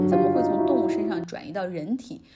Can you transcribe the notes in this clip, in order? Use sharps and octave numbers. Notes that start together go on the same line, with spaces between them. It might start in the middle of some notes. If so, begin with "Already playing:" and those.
Already playing: G2 D3 F#3
F4 G4
D#4 F4
E4 F#4